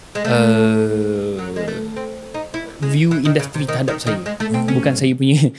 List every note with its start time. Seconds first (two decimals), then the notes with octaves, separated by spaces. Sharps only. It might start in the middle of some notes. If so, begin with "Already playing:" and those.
0.15 G#3
0.25 A3
1.38 F#3
1.56 G#3
1.68 A3
1.96 C4
2.34 D#4
2.54 E4
2.82 G#3
3.11 E3
3.25 D#3
3.40 C#3
3.54 C3
3.68 D#3
3.88 D#3
4.07 D#3
4.26 G#3
4.40 A3
4.54 C4
4.68 C#4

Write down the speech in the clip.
uh, view industri terhadap saya. Hmm. Bukan saya punya